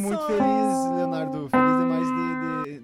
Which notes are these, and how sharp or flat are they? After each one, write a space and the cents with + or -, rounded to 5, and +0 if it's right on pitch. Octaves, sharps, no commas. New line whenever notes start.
C4 +20
C4 -35